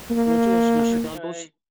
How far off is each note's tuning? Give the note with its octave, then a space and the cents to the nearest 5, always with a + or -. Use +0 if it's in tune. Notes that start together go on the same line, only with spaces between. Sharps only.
A#3 -10